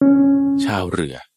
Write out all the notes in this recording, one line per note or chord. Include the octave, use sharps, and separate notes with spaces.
C#4